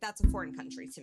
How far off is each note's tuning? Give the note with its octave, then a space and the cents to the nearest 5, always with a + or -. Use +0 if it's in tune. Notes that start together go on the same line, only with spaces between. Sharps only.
C4 +0 E4 +0